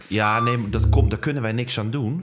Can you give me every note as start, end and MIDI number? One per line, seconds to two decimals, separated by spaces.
0.22 0.51 86
0.67 1.05 38
0.67 1.05 44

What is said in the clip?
Ja, nee, dat, komt, daar kunnen wij niks aan doen.